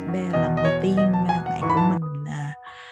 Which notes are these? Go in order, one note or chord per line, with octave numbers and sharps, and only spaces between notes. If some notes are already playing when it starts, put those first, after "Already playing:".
Already playing: F#2 D#3
E2 B2 D#5
D#5
C#5
D#5
A5
G#5
F#5
G#2 E3 C#6
B5
A5